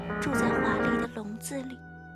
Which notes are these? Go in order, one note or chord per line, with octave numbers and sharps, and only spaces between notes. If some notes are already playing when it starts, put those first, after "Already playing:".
Already playing: A#1
G#3
A#2 G#3 A#3 D#4 G4
A#3
C4
A#1 A#3